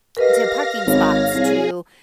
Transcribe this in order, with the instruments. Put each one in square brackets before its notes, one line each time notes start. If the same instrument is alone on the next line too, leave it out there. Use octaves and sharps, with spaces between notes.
[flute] G4 [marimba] A#4 B4 D#5 [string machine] F5 A#6
[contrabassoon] G#1 [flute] C#5
[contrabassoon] C2 [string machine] G#4